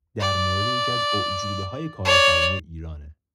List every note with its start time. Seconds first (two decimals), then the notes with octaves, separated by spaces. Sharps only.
0.20 D5
2.05 C#5 D5